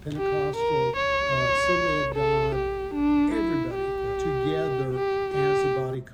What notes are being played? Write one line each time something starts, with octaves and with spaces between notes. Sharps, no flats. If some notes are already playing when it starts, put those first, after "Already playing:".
G4
A#4
C#5
A4
G4
D4
E4
G4
G4
G4